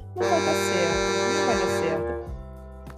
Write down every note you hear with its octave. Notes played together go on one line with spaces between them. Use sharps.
A#2 G3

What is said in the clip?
Não vai dar certo. Não vai dar certo.